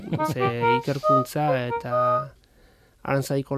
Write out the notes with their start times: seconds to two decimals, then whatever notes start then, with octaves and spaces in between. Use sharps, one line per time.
0.19 D#4
0.40 G4
0.62 A#4
1.04 D#5
1.48 C5
1.70 A#4
1.91 D#5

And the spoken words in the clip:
ze ikerkuntza eta arantzaiko